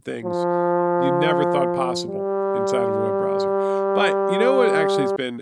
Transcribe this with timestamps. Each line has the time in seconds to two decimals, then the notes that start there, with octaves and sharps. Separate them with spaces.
0.23 F3
2.07 G3